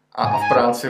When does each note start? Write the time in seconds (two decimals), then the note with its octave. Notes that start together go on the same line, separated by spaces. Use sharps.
0.24 G#2 G#5
0.33 A#5
0.41 G#5